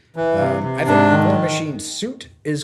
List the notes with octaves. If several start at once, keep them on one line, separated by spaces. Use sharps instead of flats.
E3
C3
C3
G#2 D4
D#3